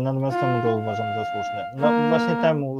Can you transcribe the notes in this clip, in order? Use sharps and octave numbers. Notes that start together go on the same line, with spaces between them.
F4
F5
A#3 A#4